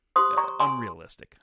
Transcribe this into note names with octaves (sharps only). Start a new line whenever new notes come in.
G4 C5 C6 D#6
A#5 C#6
G#5 C6